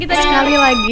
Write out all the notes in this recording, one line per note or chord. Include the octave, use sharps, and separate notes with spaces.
D4
D#6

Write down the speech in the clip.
kita dengar. Sekali lagi